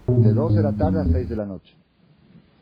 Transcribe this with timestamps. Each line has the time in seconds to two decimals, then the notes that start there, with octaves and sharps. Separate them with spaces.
0.08 B2
0.17 A2
0.50 G#2
0.82 F#2
1.06 E2